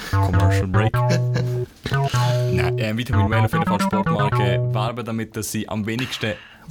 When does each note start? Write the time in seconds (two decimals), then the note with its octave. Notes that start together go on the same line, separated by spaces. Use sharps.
0.13 G2
0.33 G2
0.74 A2
0.94 B2
1.93 C#3
2.14 B2
3.13 G2
3.32 A2
3.53 E3
3.67 F#3
3.80 G3
3.93 G3
4.06 E3
4.19 C#3
4.32 B2